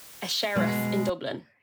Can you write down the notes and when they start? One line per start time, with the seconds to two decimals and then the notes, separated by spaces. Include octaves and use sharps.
0.55 B2 G#3